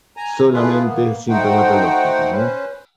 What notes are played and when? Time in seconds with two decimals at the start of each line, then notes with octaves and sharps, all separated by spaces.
0.17 G#5 A#5
0.53 E3 A3 F4 G#4 B4
0.83 A#3 B3
1.29 A3 D#4 F#4 C5 F#5 G5
2.32 C#4 B4 C5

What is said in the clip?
solamente sintomatológica. ¿no?